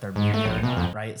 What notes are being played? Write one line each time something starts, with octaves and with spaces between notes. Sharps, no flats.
G#2
A3
A#1
B2
F2